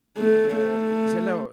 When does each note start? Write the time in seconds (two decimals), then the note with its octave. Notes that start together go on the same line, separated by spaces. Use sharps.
0.18 A3
0.55 A3